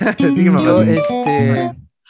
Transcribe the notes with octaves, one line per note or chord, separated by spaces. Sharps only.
C#4
F#3
D#4
A2
D5
B3
G#5
A#2
F4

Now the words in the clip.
Sigue mamaceo. Yo, este,